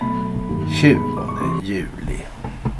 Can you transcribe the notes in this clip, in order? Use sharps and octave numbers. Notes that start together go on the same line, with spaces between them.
B2 F#3 A3 B5
G2 D#3 G3 A#3
B2 G#3 B3 B5
D6
C#6
C3 E3 G3 C6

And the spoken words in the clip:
20 juli